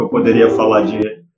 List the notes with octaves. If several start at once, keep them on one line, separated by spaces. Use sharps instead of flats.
C4
E4
G4
F#4
G4
D#4
E4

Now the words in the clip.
eu poderia falar de,